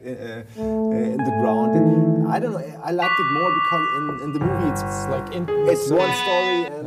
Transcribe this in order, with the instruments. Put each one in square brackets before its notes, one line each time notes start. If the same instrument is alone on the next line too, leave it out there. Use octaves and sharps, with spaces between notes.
[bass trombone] A3
[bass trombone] A3 [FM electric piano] G#5
[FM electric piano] D#3 E3
[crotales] C#6 D6 F#6 B6 F7
[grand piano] G1
G#4
[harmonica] B3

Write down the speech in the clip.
uh, uh, in the ground. It, I don't know. I liked it more because in, in the movie it's It's like in, it's so- one story and